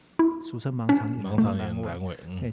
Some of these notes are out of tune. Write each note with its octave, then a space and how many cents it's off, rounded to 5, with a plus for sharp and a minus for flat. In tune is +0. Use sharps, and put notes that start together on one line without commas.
E4 +0
C#4 +40
A3 +30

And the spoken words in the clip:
俗称盲肠炎的盲肠炎阑尾，哎、嗯。